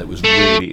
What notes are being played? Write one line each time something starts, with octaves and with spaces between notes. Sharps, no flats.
A3